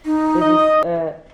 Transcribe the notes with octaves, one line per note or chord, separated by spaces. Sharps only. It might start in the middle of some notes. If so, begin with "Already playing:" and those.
D#4
D#5